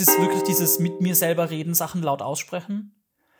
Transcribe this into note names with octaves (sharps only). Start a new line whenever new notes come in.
D#4 G4 C5 A#5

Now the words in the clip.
ist wirklich dieses mit mir selber reden, Sachen laut aussprechen.